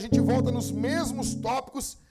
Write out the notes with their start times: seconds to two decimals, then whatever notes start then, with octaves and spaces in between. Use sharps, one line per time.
0.12 G2 C#3 A3 B3 C#4